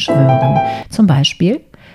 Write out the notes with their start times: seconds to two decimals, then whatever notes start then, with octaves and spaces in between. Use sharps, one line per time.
0.08 A2 E3 A3 C4 E5
0.29 G5
0.42 G#5
0.56 G5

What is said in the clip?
schwören. Zum Beispiel